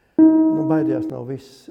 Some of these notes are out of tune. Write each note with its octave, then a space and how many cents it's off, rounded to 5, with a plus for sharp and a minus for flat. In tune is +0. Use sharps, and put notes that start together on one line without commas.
D#4 +35